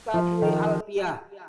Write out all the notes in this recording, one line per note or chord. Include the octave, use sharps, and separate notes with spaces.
F3
D#3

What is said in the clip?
kadue alfiyah.